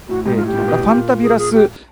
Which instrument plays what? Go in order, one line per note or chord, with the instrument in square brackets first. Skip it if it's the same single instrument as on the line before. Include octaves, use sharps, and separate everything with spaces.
[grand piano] A2 [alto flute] F#4
[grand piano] G#2 [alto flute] G4
[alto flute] F4
[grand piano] A2
[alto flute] G4
[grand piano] A2
A#2
B2
A2
A#2
[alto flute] G#4
G#4
G4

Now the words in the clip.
えー、となんだファンタビュラス、